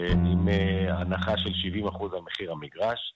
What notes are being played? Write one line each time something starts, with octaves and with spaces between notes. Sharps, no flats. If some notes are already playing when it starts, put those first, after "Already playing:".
F2 F#3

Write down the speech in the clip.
עם uh, הנחה של 70% על מחיר המגרש.